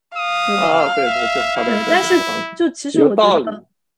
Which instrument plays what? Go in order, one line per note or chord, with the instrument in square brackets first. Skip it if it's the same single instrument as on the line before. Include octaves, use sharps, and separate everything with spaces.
[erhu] F5 [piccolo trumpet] D#6
[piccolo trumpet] E5
E4